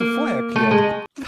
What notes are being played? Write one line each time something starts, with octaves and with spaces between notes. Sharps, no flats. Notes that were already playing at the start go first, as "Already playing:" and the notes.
Already playing: A#3
A3
G#3